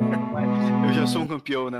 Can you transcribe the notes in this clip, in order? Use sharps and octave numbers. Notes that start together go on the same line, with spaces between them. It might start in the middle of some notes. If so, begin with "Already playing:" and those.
Already playing: B2 A3
B2 G#3 B3